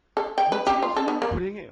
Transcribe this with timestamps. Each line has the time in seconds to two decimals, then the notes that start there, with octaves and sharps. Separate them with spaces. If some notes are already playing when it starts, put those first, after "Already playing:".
0.17 A4
0.38 G5
0.52 B4
0.67 G4
0.83 F4
0.96 A4
1.08 B3
1.22 A#3